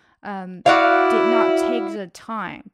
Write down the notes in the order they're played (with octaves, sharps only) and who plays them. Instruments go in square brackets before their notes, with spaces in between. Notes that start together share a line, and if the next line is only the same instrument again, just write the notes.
[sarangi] E4 [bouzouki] F#4 D5 F5